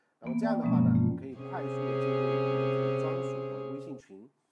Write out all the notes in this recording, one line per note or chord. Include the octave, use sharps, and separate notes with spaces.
E3 A#3 B3
D5 G5 B5
B2 E3 F3 G#3 A#3 C#4
G2
A3 F4
C3 C#4 G#4